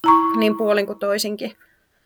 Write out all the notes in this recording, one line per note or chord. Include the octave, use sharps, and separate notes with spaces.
E4 A#5 C#6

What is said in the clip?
niin puolin kuin toisinkin.